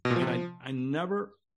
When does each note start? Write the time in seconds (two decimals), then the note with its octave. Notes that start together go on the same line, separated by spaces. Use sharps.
0.05 B2
0.10 A#2
0.16 F3
0.22 C3
0.27 F3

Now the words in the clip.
And I, I never,